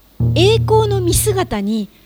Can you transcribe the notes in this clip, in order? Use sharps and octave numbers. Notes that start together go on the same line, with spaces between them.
E2 A#2